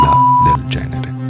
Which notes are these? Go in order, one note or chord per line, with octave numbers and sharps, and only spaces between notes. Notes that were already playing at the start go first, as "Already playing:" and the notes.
Already playing: B5